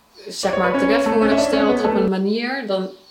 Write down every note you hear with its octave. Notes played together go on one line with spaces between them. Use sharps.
D5
C#5
B4
C#4 C#5
A3 A4
C#4 C#5
E5
D4 D5
C#4 C#5
B3 B4
A3 A4